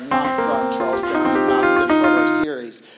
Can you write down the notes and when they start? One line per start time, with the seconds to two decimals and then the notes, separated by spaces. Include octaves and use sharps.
0.11 C4
0.25 C4
0.38 A#3
0.52 C4
0.80 F4
0.93 G4
1.03 F4
1.15 D#4
1.25 C4
1.35 G4
1.48 G4
1.63 F4
1.77 F4
1.90 D#4
2.04 F4
2.17 D#4